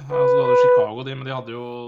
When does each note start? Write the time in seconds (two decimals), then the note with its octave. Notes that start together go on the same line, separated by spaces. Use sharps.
0.11 B4
0.43 B4